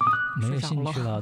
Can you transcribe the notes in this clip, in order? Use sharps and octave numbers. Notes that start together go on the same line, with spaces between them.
D6
D#6
F#6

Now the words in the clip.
没有兴趣了。